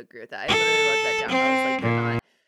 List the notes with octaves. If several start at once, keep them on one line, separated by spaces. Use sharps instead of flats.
A4
C4
A#2